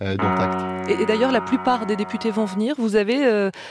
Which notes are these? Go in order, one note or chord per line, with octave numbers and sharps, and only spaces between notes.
F#2 F#3